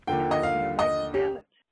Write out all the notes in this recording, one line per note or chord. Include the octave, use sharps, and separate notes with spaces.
D#2 D3 F3 G5
D#5
F5
D#5
G4